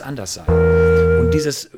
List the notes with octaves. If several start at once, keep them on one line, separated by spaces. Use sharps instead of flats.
E2 A#4